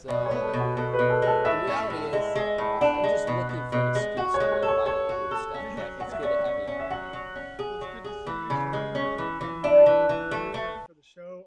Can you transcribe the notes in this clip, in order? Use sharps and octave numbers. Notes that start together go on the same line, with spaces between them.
B2 D5
C#5
B3
A4
B2
F#4
B2 A4
B4
B2
A4
G#3 A4
A2 E5
C#4
A2
G#3
G#3
A2
D4 F#5
G#3
B2
B2
B2
G#3
F#4 F#5
C#5
G#3
C#5
A4
C#5
A4 C#5
F#4
A4
C#4
F#3
F#3 F#5
E5
C#4 D5
C#4
C#4
E5
F#3 F#5
F#3
C#4
G#4
F#3
G#4
E3
C#3
G#3
C#4
E3
E3
D4 E5
E3
E3
A3
A3